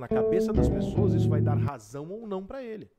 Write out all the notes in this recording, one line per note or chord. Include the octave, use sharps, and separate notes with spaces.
A3
D#1 C#2 B2 E3
G3
D#2 A2 F#3